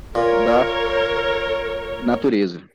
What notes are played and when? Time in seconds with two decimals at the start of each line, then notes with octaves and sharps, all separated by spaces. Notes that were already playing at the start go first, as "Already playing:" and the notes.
0.15 A#2 A#4 C#5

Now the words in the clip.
da natureza.